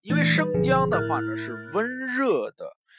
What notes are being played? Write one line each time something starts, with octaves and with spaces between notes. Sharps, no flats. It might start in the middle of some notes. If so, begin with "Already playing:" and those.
A#2 E3 A3 D4 A6
G3 B4
G#1 F#2 B2 D3 F3 G#4
A2 E4 A#4 F6 F#6 A6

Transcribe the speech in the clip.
因为生姜的话呢是温热的